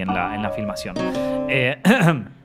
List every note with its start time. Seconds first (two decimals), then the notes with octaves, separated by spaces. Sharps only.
0.08 G2 F#5 D6
0.44 C#5 D#5
0.96 F#3 C4 D#4
1.15 D3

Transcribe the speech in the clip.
en la, en la filmación. Eh,